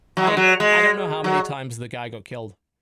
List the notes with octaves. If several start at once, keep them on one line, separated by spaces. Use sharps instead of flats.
F#3
G#3
F#3
G#3
F#3